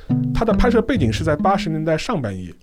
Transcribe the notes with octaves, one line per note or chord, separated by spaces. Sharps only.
B2 D3 B3
D1 B1 G3
C2 F#2 A2
G#3